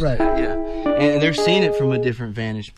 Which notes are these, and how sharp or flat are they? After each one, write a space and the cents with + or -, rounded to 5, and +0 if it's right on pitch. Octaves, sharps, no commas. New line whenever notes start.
E4 -5 G#4 +15 G5 +10
D4 +0 D5 +0
G#4 +0 D#5 -5